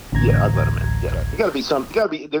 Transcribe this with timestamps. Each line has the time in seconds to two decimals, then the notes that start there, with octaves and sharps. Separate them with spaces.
0.12 A1 D2 A#5 G#6